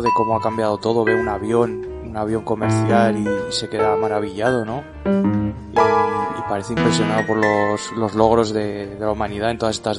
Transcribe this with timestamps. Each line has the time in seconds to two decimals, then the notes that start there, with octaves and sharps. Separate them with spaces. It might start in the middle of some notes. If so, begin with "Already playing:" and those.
0.06 B5
1.07 F#4
2.63 A2
2.89 G#3
3.26 B4
3.79 A4
4.46 G6
5.06 G3
5.24 G#2
5.76 A4 A#4 E5 G#5 B5 D6
6.77 E3 B3
7.18 A#6
7.42 C6 A6 B6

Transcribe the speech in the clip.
De cómo ha cambiado todo, ve un avión, un avión comercial y, y se queda maravillado, ¿no? Y, y parece impresionado por los, los logros de, de la humanidad en todas estas